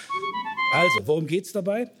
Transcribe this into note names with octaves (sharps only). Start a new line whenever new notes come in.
C#6
C#6
B5
A5
C6